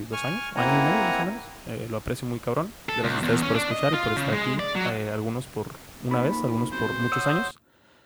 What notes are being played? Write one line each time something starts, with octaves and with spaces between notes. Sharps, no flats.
G#5 C#6 F6
A#3 C4 E4 F#5 G#5 A#5
A4
C#2
E2
C#4
D4
D#5
F4
C#3
G#3
D5
F#3
A#2 D#3 F3 B5
F2 G#2 B2 C5
C#5 F#5 D#6 E6